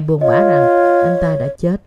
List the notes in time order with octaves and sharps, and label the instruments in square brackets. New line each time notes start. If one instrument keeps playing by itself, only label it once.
[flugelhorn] F4 [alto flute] C#5 [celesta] D#5